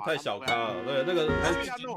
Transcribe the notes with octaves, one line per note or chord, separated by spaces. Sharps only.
B3 F4 F#5
G#1 E2 C#4 G#4 A#4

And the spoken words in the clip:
我们太小咖了，对，那个还是